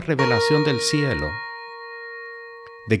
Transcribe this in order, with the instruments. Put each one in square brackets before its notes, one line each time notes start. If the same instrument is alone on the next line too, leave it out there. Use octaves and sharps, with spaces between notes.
[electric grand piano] A#4 [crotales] C#6 A#6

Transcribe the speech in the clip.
revelación del cielo, de